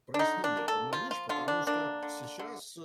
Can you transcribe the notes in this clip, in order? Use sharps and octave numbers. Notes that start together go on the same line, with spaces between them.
D4
D3 D#4
D4
A#3
A4
F3 F4
F4
D3 F4
D4
A#3 D4
D3
D3